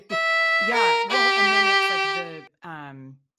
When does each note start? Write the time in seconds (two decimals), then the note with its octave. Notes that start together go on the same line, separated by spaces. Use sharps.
0.10 E5
0.73 A#4
1.10 G4